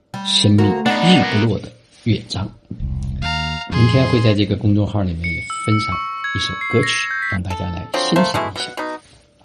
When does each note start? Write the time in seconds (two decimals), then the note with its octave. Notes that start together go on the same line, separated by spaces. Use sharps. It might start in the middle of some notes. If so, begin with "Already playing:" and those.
0.14 G3
0.58 D2 A#3 F#4
0.86 B3 D4 D#4
1.23 A#4 F#5
2.80 E1 C2
3.22 D#2 F5 A#5
3.72 F2 G#4 C6
5.24 C#7
5.50 E6
5.72 E6
5.92 C#6
6.24 G#6
6.61 C7
6.83 A#6
7.11 G6
7.22 B6
7.50 A4
7.94 D3 F3 F#3 C4
8.16 A3 A#3 C5
8.34 B2 G#3 A3 E4
8.56 B2 F#5
8.77 B2 D#4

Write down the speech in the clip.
生命日不落的乐章。明天会在这个公众号里面也分享一首歌曲，让大家来欣赏一下。